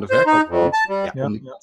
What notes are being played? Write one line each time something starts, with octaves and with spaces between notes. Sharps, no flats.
C5
D#4
F2
A5
G3